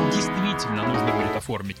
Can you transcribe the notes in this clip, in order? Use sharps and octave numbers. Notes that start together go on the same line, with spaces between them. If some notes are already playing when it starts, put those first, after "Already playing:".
Already playing: C#3 E3 G#3 B3 D#4
A2 G#3 C#4 E4
D#4 F#4
E4 G#4
F#4 A4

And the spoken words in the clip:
действительно нужно будет оформить